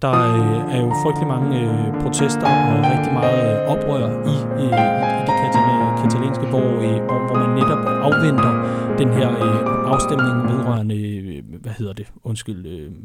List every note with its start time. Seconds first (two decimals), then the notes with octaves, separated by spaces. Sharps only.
0.13 F3 D#6
0.38 D3
0.65 D3
0.90 D3 A#5
1.16 D3
1.42 A#3
1.68 D3
1.94 D3
2.19 A#3
2.45 D3 G#5
2.70 D3
2.83 G5
2.97 D3
3.23 C4 D#5
3.48 C4
3.73 G#3
4.00 A#2
4.26 A#2
4.51 C4
4.72 F5
4.77 G#3 G5
5.02 C4 G#5
5.28 C4 A#5
5.54 A#2 A#5
5.80 A#2
6.05 A#2
6.32 C4
6.57 G#3
6.84 C4
7.09 C4 C6
7.34 G#3 D#6
7.60 A#2 D#6
7.86 C4 D#6
8.12 A#2 F6
8.38 A#2 D#6
8.64 C4
8.89 G#3
9.16 A#2
9.41 C4 D#6
9.66 G3 D6
9.93 G3 D#6
10.18 G3 F6
10.44 A#2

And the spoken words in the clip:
Der øh, er jo frygtelig mange øh, protester og rigtig meget oprør i, i, i de katalanske, hvor, hvor, hvor man netop afventer den her afstemning vedrørende, hvad hedder det, undskyld.